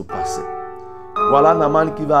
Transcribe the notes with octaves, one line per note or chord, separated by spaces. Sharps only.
F#4 G4 A4
G#3 E5 D#6